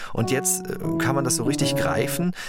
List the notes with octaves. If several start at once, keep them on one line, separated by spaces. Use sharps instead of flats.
F#3 F#4
E3 E4
D3 D4
C#3 C#4